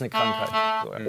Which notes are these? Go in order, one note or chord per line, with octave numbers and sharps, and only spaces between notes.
A3
A3